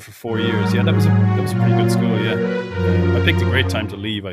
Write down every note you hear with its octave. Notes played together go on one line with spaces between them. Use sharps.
G#2 F#3 A#4
G#4
F#4
A#2 F#3 F4
A#4
B4
F#2 F3 A#4
A#4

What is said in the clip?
for four years. Yeah, that was a mm. that was a pretty good school. Yeah, um, I picked a great time to leave. I